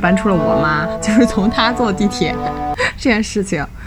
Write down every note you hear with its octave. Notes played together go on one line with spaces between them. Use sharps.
A3
E3
A3
A3
D3
B3
B3
D3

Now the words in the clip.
搬出了我妈， 就是从她坐地铁这件事情，